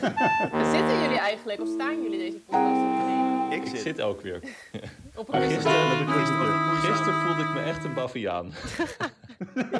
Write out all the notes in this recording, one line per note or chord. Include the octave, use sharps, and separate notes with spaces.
A5
D#2
A2
C2 C4 G#4 F#5 G5 A#5
D#3 C4 F#4 A#4 F#5
F4 F#4 A4 E5 B5
C#4 E4 D#6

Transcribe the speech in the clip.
Zitten jullie eigenlijk of staan jullie deze podcast op te nemen? Ik, ik zit. ook weer. op een maar gisteren, met een gisteren was het moeizaam. Gisteren voelde ik me echt een baviaan.